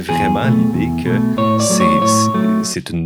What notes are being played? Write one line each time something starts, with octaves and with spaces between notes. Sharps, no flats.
E2 G#4
B2 A3
E2
B2 A3
A2 C#5
D5
F#3 A3
C#5
A2 C#5
F#3 A3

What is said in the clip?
vraiment l'idée que c'est, une